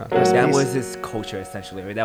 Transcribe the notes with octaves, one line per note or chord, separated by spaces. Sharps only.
F#3 A#3 F#4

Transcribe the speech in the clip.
I yeah. mean, that was his culture essentially. Right? That